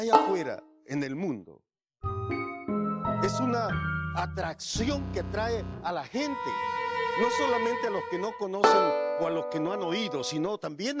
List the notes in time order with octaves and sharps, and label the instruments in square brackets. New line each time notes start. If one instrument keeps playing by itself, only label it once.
[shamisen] D#4 A4
[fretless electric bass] F#2 A2 [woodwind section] G4 D#6
[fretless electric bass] C#4 [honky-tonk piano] F4 C#7
[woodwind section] F2 E3 E6 [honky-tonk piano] G#3
[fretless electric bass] A#2 G#3 [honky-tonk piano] D#5 E5 A#5
[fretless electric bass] E2 D#3 F#3 [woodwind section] D6 F6 [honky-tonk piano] G6 C#7
[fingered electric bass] B1 F#2
[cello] A#4 B4
[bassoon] B3 [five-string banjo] D4 [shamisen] A4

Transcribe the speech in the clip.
allá afuera en el mundo, es una atracción que trae a la gente. No solamente a los que no conocen o a los que no han oído, sino también